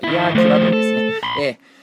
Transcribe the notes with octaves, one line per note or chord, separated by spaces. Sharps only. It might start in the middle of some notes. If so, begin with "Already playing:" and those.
D#3 E4
D#2 F3 A3 C5
A4
B5 C6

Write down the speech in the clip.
いやー際どいですね。えー